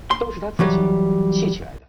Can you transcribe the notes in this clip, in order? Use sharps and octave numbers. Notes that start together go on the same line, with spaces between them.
C6
E3 F#3 G3